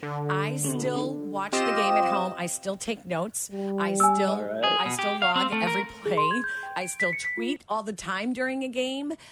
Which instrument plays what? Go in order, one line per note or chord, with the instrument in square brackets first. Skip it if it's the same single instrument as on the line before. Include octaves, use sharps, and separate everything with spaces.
[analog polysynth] D3
C4 F4 G4 D#5 E7
[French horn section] G3
[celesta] G#5 E6
[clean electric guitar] G#4
B2
G4
F5
C4
A3
A#4
[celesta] G#4
C6
G#6
G6
G5
D7
B6
C#7
B6
F4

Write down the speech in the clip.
I still watch the game at home. I still take notes. I still right. I still log every play. I still tweet all the time during a game.